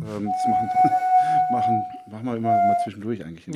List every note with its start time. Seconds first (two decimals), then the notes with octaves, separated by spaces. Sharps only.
0.27 F#5
2.45 F5